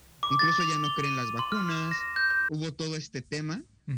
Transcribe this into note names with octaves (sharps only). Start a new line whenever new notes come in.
D6
A6
F7
G7
D#7
C6
F6
E7
A#6
G6
G6